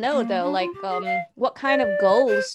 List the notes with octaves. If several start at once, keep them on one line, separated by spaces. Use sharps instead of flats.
A#3
D4
F4
G4
G#4
F5
D5
C5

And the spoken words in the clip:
know though, like, um, what kind of goals